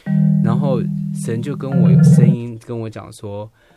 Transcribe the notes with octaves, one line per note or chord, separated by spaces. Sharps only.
D#3 G3
C#3 F3
C3 D#3
C#3 F3
D#3 G3